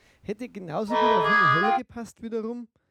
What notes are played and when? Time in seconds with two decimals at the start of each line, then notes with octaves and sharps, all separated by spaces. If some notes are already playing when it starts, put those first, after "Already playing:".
0.90 E3 A3 D#5 A#5
1.23 G#3 G#4 D6
1.62 F4 G5